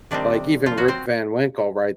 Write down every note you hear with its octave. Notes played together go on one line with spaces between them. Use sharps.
C3 D#3 G3 C4 D4
F3 F4
F#3 F#4
C4 C5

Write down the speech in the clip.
like even Rip Van Winkle, right?